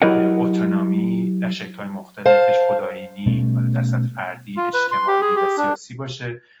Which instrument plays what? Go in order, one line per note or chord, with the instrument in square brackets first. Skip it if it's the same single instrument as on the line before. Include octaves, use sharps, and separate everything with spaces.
[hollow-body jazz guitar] F#3 E4 G4 A#4 D#5 F#5
[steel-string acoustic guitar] C5 F5 A5
[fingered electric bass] B2 G3 A3 C#4
[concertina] F4
B4
C6
G4
G#4
G4
D4